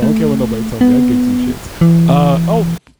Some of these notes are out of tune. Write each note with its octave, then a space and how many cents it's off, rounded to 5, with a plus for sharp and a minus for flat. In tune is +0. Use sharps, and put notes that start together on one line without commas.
A3 +0
B3 +10
E3 +30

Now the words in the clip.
I don't care what nobody told me. I give two shits. Uh, oh,